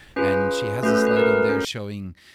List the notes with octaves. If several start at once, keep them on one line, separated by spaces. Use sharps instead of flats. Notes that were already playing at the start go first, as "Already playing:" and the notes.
C#4 F4 G#4 B4
A3 C#4 F#4 A4 B4
B4
A#4
C#4